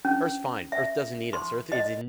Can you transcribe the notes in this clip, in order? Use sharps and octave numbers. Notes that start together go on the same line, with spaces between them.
C#4
E5
C6
D#5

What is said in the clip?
Earth's fine. Earth doesn't need us. Earth is in